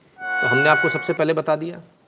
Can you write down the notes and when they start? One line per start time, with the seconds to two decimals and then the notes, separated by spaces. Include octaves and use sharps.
0.19 A#3 C#4 F4 F#5